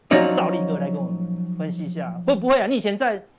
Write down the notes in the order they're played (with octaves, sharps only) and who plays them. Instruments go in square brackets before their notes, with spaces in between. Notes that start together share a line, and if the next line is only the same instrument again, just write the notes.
[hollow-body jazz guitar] F3 F#3 C#4 D#4 D5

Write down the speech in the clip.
赵立哥来跟我们分析一下，会不会啊？你以前在